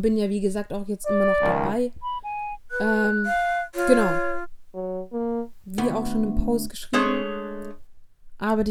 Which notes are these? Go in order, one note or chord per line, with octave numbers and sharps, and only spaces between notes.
D5
C#2 D#3
B5
G#5
B4 F#6
F5
F4 C#5
F#3
A#3
D2 B3
G#3 A3 D4 G#4 C#5